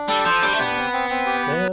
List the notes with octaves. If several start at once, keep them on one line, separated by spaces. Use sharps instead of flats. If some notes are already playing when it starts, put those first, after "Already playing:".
Already playing: D4
G3 A4
F3 C5
G3 D4
A3
B3 G4
C4
C4
C4
G4
B4